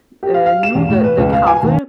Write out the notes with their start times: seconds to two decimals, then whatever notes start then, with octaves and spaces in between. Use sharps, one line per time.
0.23 G4
0.34 F5
0.46 F5
0.63 E7
0.75 E2
0.89 A2
1.04 B4
1.18 C#2
1.33 F5
1.47 G#5
1.63 D#2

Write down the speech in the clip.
euh, nous, de, de, grandir.